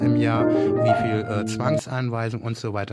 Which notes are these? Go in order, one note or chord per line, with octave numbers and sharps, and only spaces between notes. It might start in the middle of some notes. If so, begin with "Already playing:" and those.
A#2 D4
A#2 D#4
F4
D#4
G4
A#2 G4
D#5
F5
A#2
A2
A2 D#5